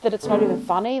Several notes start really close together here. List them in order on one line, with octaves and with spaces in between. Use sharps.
D3 B3 A3 G3 C#4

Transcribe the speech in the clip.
that it's not even funny.